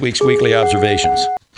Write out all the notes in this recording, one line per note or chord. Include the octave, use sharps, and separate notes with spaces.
G#4
F#5
F#5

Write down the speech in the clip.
week's weekly observations.